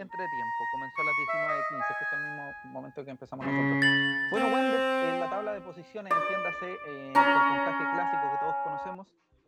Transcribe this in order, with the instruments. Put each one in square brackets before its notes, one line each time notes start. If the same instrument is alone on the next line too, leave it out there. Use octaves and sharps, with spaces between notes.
[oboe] A#5
C#6
E5
D#5
G#5
[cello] C#3
[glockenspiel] A6 F#7
[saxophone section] C4
[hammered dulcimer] D5
C#4 A#5